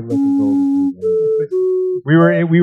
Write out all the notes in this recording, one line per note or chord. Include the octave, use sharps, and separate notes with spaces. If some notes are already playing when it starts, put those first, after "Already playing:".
C#4
A4
F#4
D5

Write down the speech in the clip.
look as old as we do. We were we